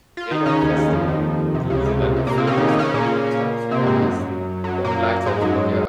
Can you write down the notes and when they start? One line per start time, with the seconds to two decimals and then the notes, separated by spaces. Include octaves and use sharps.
0.17 F4
0.31 D#3 D#4
0.46 C#3 C#4
0.62 D#2 D#3
0.77 D#2 D#3
0.92 F2 F3
1.08 D#2 D#3
1.54 C3
1.70 C#2 C#3
1.86 C3
2.02 A#2
2.17 C3
2.27 A#2 A#3
2.37 C3 C4
2.47 C#3 C#4
2.57 D#3 D#4
2.68 D#3 D#4
2.78 C#3 C#4
2.94 A#2 A#3
3.71 C3 C4
3.87 G#2 G#3
4.02 F#2 F#3
4.64 F#2 F#3
4.85 A#2 A#3
5.26 G#2 G#3
5.42 F#2 F#3